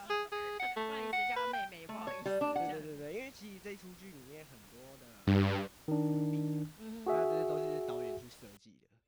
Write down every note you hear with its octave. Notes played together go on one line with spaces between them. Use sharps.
G#4
G#4
F#5
A3
F#5
B4
G5
A3
C#5
G3
D4
F#5
G2
D#3 D4
F#4 G#4 E5